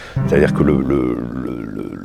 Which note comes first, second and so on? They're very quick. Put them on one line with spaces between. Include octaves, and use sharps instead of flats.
C3 G3 E3 D#3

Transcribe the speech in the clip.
C'est-à-dire que le,